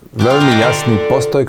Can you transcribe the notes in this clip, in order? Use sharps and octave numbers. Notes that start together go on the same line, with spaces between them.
D4 G4 G5
F4 F5
D4 D#4 D#5
D4 D5
D3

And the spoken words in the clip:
veľmi jasný postoj